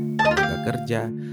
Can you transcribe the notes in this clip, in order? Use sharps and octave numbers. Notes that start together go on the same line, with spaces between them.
A5
D#5
F4
G4
F5